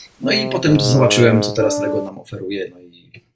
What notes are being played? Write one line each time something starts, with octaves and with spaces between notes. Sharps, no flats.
C3
G#2
D4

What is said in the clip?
no i potem zobaczyłem, co teraz Lego nam oferuje, no i